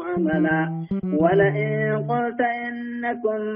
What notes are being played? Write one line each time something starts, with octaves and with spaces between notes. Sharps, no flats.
F#3
F3
E3
G3
F#3
F3
E3
D3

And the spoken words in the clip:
عملا. ولئن قلت إنكم